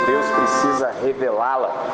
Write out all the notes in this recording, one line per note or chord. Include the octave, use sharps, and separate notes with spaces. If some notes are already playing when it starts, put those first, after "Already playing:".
Already playing: C5
A3
G4
C4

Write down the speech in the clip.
Deus precisa revelá-la.